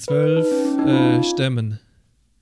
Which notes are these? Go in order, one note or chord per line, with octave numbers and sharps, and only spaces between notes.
B4
B4
D#4
C#4
C#4
D#4
F4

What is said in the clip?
zwölf äh, Stämmen.